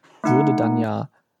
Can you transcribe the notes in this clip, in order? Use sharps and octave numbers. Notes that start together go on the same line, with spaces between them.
A3 D#4 F#5